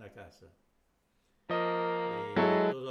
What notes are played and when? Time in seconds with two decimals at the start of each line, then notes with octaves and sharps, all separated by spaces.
1.49 F3 A#3 D#5
2.36 F#3 G#3 E4 A4 C#5